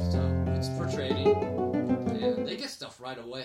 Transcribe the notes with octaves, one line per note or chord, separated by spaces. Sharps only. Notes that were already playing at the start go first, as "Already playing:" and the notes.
Already playing: F2
C3
C3
F#2
A4
F#2 A4
G#4
B2 A4
F#4
B2 D4
C4
A3 A#3
B3
C4